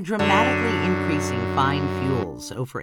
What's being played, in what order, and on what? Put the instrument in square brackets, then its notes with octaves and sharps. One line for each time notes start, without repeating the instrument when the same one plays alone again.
[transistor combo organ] F#2 [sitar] D3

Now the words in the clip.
dramatically increasing fine fuels over